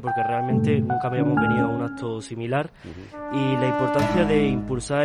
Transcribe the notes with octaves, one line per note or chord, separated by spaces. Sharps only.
G5
G2 A#2 C#3 A3
F#5
D3 C#4 D4
D2 A2 A3 G#5 F6
C#4
D4
F1 G#2 E4
G1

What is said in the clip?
porque realmente nunca habíamos venido a un acto similar y la importancia de impulsar